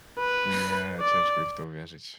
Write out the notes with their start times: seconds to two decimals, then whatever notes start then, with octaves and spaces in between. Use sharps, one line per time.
0.19 B4
1.00 D5